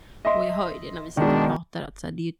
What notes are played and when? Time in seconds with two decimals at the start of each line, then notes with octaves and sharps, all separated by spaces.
0.25 D#5 E5 C6
1.17 B2 D#3 G#3 D4